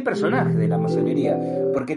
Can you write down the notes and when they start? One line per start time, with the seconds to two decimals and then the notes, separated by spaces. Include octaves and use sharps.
0.11 G#3 G4 G#4
0.27 B2 E3
0.67 A4 G5
0.88 D4 E4 F4 G4 B4
1.22 C4 B4 C5 D5 F#5
1.53 G4 C#5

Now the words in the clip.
personaje de la masonería, porque